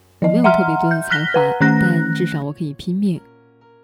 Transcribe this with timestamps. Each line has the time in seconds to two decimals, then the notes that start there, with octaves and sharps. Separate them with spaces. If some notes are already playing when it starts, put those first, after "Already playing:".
0.22 F3 D#5
0.44 E5 F#5 A#5 C6 F6
0.91 G6
1.10 F6 F#6 A#6 B6 G7
1.34 B4 F#5 A#5
1.61 D#3 A3 C#4 F#6 A#6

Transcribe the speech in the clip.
：“我没有特别多的才华，但至少我可以拼命。